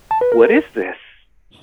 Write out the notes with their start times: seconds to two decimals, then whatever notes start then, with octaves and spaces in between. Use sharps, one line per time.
0.11 A5
0.21 B4
0.32 A#4